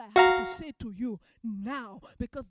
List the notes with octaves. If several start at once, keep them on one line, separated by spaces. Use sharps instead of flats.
F#4 F5 A#5